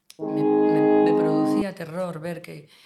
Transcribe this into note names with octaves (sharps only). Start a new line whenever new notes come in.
D#3 G#3 C4 D#4 G#4